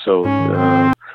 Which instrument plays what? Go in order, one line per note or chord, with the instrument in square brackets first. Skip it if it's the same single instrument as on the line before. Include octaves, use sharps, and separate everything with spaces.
[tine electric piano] G#2 [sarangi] C#4
[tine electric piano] D#3
[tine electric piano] G#2 [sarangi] C4